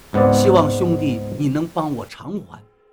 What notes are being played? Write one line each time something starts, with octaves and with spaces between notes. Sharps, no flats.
C#2 G#2 B3 C4 D5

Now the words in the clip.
希望兄弟你能帮我偿还。